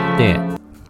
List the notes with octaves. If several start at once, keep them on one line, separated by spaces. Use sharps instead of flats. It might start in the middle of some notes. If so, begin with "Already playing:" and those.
Already playing: C#3 F3 A3 E5